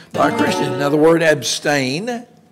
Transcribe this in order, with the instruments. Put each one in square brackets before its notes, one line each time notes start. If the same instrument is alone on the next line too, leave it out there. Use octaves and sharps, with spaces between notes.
[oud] F3
D4
A#3
D4
F#3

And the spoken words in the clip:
by Christians. Now, the word abstain